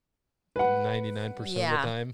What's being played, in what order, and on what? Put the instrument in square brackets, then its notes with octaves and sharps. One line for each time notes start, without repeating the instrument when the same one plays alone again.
[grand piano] B4 F#5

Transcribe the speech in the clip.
99% of the time.